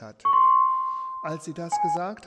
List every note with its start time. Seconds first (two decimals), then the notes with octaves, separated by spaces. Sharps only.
0.25 C#6
0.33 C6
1.72 G#5